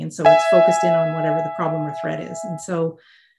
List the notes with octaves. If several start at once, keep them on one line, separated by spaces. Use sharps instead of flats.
E5 G#5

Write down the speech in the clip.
And so it's focused in on whatever the problem or threat is. And so,